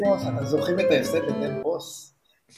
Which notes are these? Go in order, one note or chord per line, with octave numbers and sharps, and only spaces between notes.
C4
A#2
C#5
C#5
C5
A#3
C#5
B4
A3
G4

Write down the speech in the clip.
בוס, אתה זוכרים את ההפסד לדן בוס?